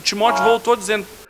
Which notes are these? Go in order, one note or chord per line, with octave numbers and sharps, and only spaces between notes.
C#4 E4 A#4 F5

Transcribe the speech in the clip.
Timóteo voltou dizendo: